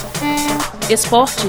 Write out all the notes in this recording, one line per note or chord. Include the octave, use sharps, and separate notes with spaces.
D4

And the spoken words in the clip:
Esporte.